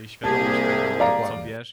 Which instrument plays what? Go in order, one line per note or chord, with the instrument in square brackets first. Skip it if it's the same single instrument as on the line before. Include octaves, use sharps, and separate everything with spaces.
[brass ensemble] C2 [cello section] A#3 G4 G#4 [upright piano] A5
[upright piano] D5 F5 A#5